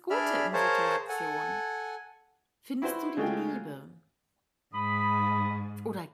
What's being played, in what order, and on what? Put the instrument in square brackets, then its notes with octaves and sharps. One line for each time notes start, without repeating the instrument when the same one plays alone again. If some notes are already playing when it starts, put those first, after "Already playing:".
[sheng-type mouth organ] D4 G#4 D5 E5 B5 F6
G#4 A#4 C5 C#5 F5 A5
A4 F#5 G#5
[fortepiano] E4 F#4 B4 C5
C#3 G#3 A3 F4 F#4 G5
[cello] G#2 [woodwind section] B5 D#6